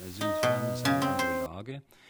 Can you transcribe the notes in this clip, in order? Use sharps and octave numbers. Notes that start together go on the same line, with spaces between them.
D#4
B2
C#3
C4
C5